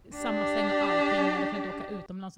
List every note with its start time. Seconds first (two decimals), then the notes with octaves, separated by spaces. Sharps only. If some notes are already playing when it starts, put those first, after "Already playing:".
0.16 D4 G4